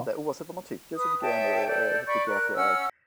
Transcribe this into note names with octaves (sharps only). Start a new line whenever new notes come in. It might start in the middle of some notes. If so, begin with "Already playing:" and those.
B4 D#6
C#5 E5 G5 A5
A4 D5 G6
D5 B5 C#6
A#4 F#6
C#4 F#5 E6 F6